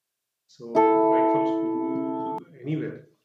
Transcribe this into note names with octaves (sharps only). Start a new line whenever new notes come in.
E4 A4